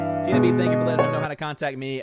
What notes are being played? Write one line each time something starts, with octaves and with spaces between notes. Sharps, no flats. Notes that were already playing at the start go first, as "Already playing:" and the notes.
Already playing: G2 E3 E5 F5
B2 G#3
D#5
C#5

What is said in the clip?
Tina B, thank you for letting them know how to contact me.